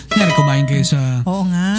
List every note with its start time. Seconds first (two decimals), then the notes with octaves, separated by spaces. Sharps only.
0.11 E5
0.20 D#5
0.30 B5